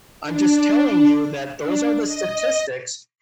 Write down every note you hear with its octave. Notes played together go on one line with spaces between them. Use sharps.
D4
D4
D#5